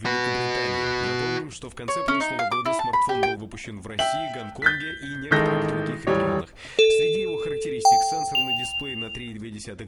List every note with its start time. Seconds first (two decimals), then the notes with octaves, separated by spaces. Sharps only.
0.06 F#4 B4
1.88 C#5
2.08 C#4
2.20 D#4
2.39 F5
2.52 D6
2.65 E4
2.79 A5
2.93 B5
3.09 G4
3.23 G5
3.99 E5 G5 F#7
4.62 G6 A6 B6
5.31 A1 D#3 G#3 A4 G6 A#6
6.07 D#1 E3 G3 C#5
6.79 A4
7.85 G5
8.35 F7